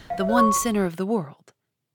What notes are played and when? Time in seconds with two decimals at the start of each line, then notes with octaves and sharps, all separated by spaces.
0.10 F5
0.19 E5
0.29 C#5
0.38 C#6